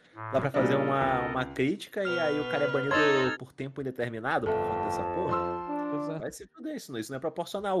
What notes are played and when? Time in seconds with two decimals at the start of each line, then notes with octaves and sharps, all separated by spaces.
0.15 A2
0.54 A#2 G3 D4 A4 A#4 D#5
1.01 C#2
2.05 B2 B4 F6 F7
2.91 D#4 A4 C#5 D#5 C6 G#6 A6 F7
4.46 G1 F2 A4 E5 A5
5.29 F3 C6 E6
5.68 D4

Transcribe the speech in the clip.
Lá pra fazer uma, uma crítica, e aí o cara é banido por tempo indeterminado por conta dessa porra. É. Vai se fuder, isso não, isso não é proporcional.